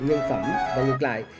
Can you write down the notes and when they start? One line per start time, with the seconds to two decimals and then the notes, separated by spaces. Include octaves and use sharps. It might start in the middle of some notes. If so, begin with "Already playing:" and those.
Already playing: C#3
0.09 E5
0.42 G#5
0.53 F#5
0.66 E5
0.78 D#5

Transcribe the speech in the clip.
nhân phẩm và ngược lại,